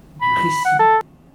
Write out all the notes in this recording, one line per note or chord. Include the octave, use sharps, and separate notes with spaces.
B5
F#5
A4